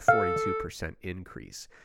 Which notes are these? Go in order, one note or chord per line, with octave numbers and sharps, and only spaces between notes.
A4 F5